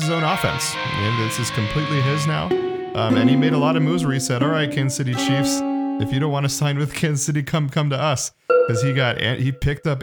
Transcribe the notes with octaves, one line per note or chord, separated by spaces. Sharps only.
C#5 F5
D#3 A#4
G#2 D#3 C5
C#5
F#4
B3 C4 F4 C5
D4
C#4 G4 E5
B4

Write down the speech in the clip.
his own offense. This is completely his now. Um, and he made a lot of moves where he said, "All right, Kansas City Chiefs, if you don't want to sign with Kansas City, come come to us." Because he got he picked up